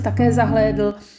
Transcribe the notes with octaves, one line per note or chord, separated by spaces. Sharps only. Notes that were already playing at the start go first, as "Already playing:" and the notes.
Already playing: G2
D3 B3
A1 C#4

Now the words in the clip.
také zahlédl